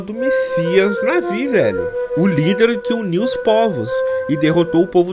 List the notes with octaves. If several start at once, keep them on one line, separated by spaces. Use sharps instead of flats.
C5
C5
B4
A#4
C5
B4
F4
B4
A#4
B4
B4
B4
B4
B4
C5
B4
C5
B4
C5
C5
C5
B4
B4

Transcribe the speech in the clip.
do Messias Navi, velho. O líder que uniu os povos e derrotou o povo